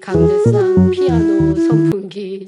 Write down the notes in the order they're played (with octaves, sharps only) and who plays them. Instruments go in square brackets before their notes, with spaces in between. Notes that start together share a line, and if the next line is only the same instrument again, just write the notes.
[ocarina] F#4
[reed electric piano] E2 E3 [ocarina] G#4
[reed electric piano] A#2 [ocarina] A#4
[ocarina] G#4
F#4
[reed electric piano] F#2 F#3
[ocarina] F#4
[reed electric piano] E2 E3 [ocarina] E4
[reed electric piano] D#2 D#3
[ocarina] E4
[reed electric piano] D#3